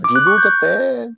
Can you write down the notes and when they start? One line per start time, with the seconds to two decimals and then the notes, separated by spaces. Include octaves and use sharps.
0.04 D6
0.16 F#6
0.27 C#6
0.38 G6